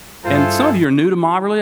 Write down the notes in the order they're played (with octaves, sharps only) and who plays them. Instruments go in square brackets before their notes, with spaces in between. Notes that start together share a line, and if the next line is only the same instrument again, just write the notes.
[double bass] G2 [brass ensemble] E4 G#4 A4 [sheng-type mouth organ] F4 C5